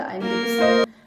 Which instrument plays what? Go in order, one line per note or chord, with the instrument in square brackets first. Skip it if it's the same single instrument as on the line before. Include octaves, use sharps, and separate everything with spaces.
[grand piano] A#3 [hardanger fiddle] A#4
[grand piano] F4 C5 D#5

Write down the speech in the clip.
einen gewissen